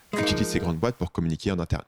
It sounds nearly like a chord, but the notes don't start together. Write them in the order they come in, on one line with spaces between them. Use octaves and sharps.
G#3 D#4 A#3 F3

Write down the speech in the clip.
qu'utilisent ces grandes boîtes pour communiquer en interne.